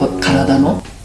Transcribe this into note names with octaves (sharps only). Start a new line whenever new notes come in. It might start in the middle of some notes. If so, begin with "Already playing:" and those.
Already playing: F#2 F#3
F#2